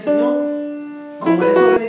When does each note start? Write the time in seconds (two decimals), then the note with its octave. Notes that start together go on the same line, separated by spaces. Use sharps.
0.07 D4
1.26 E4
1.41 B4
1.56 F#4